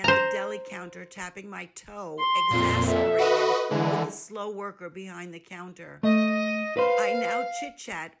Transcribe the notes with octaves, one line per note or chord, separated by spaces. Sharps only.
C5 A#5
C6
F2 A#2
A4 E5
F#4 B4 D#5
D3 E3 G#3
A3 D#5
B4 C5 F5